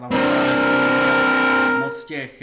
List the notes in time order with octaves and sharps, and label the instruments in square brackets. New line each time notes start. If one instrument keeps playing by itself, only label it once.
[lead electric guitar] C4 D4 [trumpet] A#4